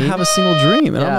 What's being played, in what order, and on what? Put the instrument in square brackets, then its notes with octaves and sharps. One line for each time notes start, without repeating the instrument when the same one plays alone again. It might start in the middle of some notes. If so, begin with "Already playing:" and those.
[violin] D#5